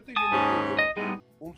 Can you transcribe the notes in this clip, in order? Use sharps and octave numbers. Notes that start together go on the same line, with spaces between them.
G#5 A5 D#6
D#2 G#2 C#4
D#5
A2 G3 G#3 B3 D#4